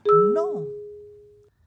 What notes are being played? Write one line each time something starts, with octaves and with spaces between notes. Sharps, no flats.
G#4 E6